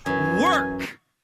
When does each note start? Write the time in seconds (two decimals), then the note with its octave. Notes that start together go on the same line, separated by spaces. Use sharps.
0.06 F#2 E3 G#5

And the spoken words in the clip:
Work